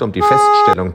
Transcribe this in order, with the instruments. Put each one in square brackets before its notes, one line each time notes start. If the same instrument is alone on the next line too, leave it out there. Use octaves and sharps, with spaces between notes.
[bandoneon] G#4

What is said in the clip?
um die Feststellung